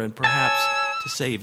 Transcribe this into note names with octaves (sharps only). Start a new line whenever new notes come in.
C#5 G#5 A5 E6